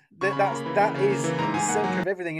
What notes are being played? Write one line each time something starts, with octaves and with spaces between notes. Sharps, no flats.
C#3 C#6
C#3 B5
A#5
A#3
B5
E3
C#3
C#3
A#3
E3
G#2 A#5
G#2 G#5
A#3 F#5
F#3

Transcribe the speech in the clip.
That that's that is at the center of everything.